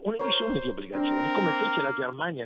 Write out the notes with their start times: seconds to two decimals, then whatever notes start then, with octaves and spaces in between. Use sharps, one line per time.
0.19 A#4 C5 C#5
0.95 C4 D4 A#4
1.44 A#3